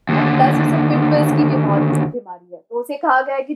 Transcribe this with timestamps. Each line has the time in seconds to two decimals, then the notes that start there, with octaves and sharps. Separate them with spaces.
0.09 D#2 D3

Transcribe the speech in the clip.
और प्लस उसे पिंपल्स की भी बहुत बीमारी है। तो उसे कहा गया है कि